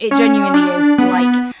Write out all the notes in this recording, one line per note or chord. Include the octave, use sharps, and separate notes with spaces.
C#4
D4
B3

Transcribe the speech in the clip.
It genuinely is like